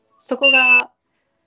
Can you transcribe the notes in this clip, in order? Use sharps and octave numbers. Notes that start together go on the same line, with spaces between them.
F7
E7